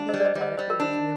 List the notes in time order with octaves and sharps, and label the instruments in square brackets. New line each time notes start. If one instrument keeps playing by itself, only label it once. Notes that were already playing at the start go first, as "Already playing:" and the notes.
Already playing: [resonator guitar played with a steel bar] D4
[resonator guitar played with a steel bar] G3 [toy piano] C5 D#5
[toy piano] D5
C5 D#5
[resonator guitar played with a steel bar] G3
[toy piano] C5 D#5
[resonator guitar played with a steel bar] G3 [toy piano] C5
[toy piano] A#4
[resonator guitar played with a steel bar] D4 [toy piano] C5